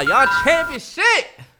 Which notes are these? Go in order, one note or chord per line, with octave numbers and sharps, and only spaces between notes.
F6
E7
G6
B5
F6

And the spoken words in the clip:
Y'all champion shit.